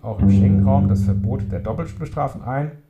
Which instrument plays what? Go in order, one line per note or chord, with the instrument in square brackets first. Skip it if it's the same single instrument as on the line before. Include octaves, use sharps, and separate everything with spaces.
[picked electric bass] D1 G2 G3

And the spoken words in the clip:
auch im Schengen-Raum das Verbot der Doppelbestrafung ein,